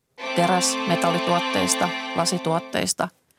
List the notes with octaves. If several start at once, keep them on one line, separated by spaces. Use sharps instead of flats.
A3 C4 C5 G5 A5 D6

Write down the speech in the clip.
teräs, metallituotteista, lasituotteista.